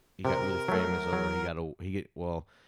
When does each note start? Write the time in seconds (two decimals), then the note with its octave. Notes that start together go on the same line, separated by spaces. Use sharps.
0.24 C3 A#4
0.68 F#3 A3
1.13 F#3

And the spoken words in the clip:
he got really famous over. He got a he get well,